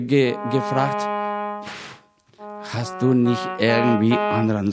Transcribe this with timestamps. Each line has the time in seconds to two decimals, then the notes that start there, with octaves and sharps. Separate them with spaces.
0.24 G#3
2.39 G#3
2.82 F#3
3.25 F#3
3.68 G#3
4.11 G#3